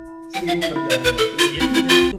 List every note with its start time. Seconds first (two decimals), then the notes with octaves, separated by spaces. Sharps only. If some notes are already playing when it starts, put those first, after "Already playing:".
Already playing: E4
0.34 G5
0.47 F5
0.62 E5
0.76 E4
0.90 C5
1.04 B4
1.18 A4
1.39 F4
1.60 C4 E4
1.74 E4
1.89 F4